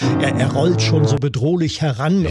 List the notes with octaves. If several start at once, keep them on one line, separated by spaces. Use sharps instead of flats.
G#1 F#2 B2 D#3
A#2
A#2
A2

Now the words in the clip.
er, er rollt schon so bedrohlich heran ja.